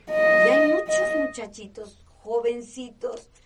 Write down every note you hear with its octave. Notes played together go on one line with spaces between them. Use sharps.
D#5
D#5